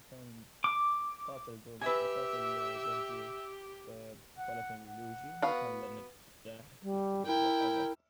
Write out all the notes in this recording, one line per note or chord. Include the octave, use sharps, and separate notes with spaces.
D6
G4 B4 E5 G#5 E6
F#5
F#5
B3 F#4 F5
G3
E4 A#4 G5